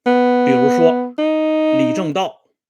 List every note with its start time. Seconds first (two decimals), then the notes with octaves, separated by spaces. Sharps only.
0.06 B3
1.19 D#4